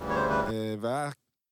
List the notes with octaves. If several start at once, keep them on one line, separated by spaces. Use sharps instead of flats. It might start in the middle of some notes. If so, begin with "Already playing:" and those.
Already playing: D2 C#3 E3 G3
C#5
C5
B4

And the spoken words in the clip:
אה, והיה...